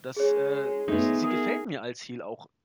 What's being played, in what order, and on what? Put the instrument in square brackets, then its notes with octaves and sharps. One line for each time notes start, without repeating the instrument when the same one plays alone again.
[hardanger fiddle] G#3 C#4 [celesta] G#4 C#5
[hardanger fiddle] G#3 [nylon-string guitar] A3 B3 [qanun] D#4
[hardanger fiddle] G#4 A#4 [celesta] D#6